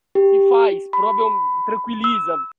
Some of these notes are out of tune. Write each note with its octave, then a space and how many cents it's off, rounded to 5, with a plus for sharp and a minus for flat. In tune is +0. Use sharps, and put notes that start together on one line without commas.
G4 +5
B5 +20
E6 -20